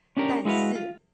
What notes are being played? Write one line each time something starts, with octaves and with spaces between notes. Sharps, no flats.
C#4 D4 G4 A#4
G#3 E4 F#4 B4 F5
F4